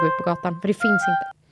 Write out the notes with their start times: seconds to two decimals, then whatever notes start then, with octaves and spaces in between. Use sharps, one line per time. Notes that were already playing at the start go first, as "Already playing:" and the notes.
Already playing: C5
0.81 F5
1.02 G5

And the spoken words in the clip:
går ut på gatan, för det finns inte.